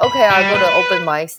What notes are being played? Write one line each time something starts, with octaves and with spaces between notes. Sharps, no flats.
B5
G3
B4